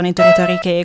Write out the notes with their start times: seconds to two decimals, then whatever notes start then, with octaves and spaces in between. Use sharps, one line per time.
0.19 E5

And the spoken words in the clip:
nei territori che